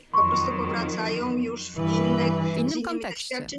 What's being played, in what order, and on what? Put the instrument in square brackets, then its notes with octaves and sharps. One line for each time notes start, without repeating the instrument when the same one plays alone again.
[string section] F2 D#3 F#3 [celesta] C6 C#6
[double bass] G2 E3 [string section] B4